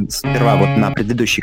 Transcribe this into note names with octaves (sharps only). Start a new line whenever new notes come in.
C#3 C#4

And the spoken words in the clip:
сперва вот на предыдущий